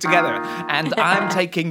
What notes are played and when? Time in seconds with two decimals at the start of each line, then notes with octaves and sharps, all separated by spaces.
0.05 D#3 A#3 F4
1.11 G#2 D#3 G#3 F4